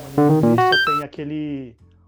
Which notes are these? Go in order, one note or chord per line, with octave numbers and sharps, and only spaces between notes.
D3
D#3
A#2
F#4
G6
E6